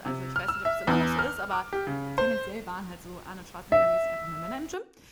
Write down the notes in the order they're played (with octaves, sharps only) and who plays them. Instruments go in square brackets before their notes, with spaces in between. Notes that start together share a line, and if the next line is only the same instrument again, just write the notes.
[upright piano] C3
F6
E6
E5
E2
F6
D6
G4
C#3
C5
E5